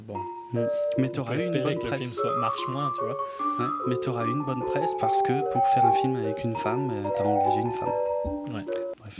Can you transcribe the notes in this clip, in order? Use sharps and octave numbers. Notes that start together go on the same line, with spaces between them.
F4 A#5
A#4 D5
F4
A#4 D5
F4
G#4 C#5 E6
D#6
D6
C#6
F4 C6
D6
G#4 C#5 C#6
C#6
D4 D6
E6
D#6
F#4 A4 C5
D4 D6
A5
F#4 A4 C5 A5
A5
G#5
G4 G5
F#5
A#4 C#5
G5
G5
G4 G#5
A#4 C#5
A#5
F#4 A5
D5 A#5
B4
F5
F#5
G5
F#4 G#5
A5
A5
B4 D5 A#5
A#5
D4
F4 A#4 C#5